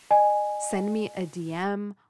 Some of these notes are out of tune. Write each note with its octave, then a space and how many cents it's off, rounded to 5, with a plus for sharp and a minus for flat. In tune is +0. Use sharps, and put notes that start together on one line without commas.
D#5 -35 G#5 +0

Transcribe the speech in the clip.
Send me a DM